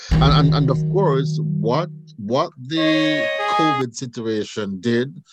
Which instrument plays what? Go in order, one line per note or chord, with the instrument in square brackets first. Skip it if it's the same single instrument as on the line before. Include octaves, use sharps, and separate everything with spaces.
[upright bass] D#3 F#3
[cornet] C#5 [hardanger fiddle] D#5
[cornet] G#4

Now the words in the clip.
and, and of course, what what the COVID situation did